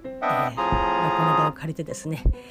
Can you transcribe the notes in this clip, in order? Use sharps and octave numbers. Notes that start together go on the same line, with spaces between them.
B3 D4 D#5 E5 F#5 G5
A2 F3 F4 G#4 A#5 D#6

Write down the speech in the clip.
えーまあ、この場を借りてですね